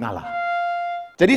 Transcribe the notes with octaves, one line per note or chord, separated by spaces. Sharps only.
F5